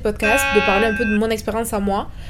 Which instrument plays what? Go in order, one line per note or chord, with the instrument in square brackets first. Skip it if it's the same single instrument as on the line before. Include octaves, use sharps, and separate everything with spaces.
[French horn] C#4 [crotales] G6 D#7 E7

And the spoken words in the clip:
podcast, de parler un peu de mon expérience à moi.